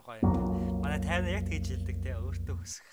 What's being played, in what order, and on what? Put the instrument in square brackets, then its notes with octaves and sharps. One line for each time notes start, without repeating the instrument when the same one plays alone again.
[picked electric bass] B1 F2 F#3 A#3